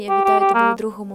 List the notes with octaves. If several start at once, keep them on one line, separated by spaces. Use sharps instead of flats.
G4
G4
G4
A#3